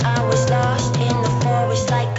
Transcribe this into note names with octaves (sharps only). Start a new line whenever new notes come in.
A#2 G3 B3 C5
B4
B4
C5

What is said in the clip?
I was lost in the forest like